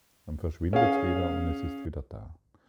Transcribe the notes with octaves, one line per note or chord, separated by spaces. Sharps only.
C#4 G#4 F5